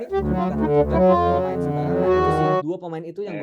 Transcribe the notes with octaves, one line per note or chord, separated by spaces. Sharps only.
D2 G4
F#3
F4
D2
D3 D#4
D2 D4
F#3 E4
F2 F4
F#3
F2
D3
F2
F#3
E2 F#4
D#3
F#3